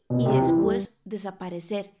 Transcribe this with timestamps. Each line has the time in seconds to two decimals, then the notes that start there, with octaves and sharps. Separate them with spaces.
0.10 B2
0.25 C3
0.41 E3
0.56 G3